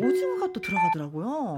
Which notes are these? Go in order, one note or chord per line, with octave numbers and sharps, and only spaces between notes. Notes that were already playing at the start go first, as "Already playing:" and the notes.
F#4
D7
A5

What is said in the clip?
오징어가 또 들어가더라고요.